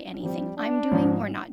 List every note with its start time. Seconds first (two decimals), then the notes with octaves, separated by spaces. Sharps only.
0.23 F3 G3 C4 G4
0.57 D4
0.92 G#2 F3 C4 D#4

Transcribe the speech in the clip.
anything I'm doing or not